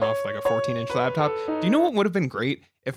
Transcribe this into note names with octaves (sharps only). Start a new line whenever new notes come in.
C#5
C#5
B4
A4
D#4